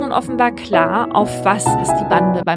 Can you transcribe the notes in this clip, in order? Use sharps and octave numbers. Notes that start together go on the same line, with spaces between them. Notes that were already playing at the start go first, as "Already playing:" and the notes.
Already playing: E2 C#5
E2
E2 C#5 E5
B2
C#2 F#5 A5
E5 G#5
F#3 B4 D5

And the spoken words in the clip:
nun offenbar klar, auf was es die Bande bei